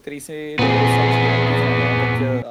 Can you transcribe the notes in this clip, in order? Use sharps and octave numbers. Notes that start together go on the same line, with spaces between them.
A#2 B3 C4 G#4